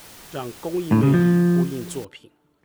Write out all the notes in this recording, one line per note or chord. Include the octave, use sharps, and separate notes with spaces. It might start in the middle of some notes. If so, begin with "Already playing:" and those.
A2
C#3
F3